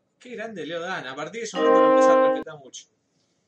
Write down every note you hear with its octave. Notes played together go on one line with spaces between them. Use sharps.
C4 D#4 A#4 D#5